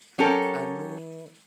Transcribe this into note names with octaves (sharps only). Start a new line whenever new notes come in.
F#3 C#4 G4 A4 A#4